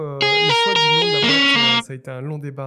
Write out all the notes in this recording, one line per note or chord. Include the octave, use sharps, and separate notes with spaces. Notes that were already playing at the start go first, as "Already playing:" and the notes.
G#4
A#4
A#4
G#4
A#3
C#4
A#3